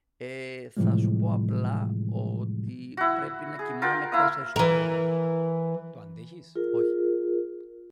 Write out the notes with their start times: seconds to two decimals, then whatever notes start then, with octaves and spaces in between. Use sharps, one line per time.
0.77 A2 C3 E3 F3 G3 G#3
2.97 E4 F#4
3.59 G#4
3.82 F4 F#4 A#4 G5
4.12 A#3 E4 F5 D#6
4.56 E3 A#4
6.55 F4 G#4 A#4